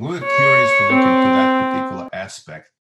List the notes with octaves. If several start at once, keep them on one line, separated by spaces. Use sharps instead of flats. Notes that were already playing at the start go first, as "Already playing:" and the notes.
C#5
C4